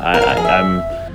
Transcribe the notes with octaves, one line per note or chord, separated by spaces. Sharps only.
A#4
F5
A#4
G#4
E5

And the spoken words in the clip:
I, I, I'm